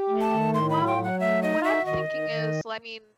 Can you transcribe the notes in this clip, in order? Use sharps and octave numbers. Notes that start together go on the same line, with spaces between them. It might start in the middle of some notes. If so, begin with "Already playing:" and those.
Already playing: G4
A3
A5
D#3
A2 C6
B5
F#3
G5
F#3
F#5
A3 E5
D#4 D#5
F#4 E5
D#3 D#5
D#3
D#3